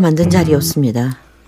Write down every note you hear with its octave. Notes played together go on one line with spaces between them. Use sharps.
E2 G2 B2
F#2 A2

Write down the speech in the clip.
만든 자리였습니다.